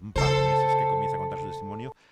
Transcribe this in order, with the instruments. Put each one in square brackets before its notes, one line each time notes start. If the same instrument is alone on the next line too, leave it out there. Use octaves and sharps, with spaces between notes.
[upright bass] C#3 [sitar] A4 C5